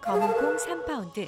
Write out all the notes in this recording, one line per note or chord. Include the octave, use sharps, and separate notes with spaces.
F5
G#4
A5
A#4
B4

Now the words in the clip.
검은콩 3파운드